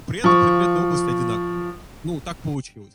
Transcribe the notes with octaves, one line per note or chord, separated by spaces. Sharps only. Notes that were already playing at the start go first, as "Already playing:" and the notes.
F3 C#6